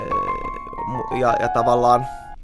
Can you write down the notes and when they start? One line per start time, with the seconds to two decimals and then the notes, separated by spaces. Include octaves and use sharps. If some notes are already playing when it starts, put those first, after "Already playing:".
Already playing: C6
0.11 C#6
0.28 C6
0.44 C6
0.78 A#5
0.95 A5
1.11 G5
1.28 G#5
1.45 F#5
1.61 F5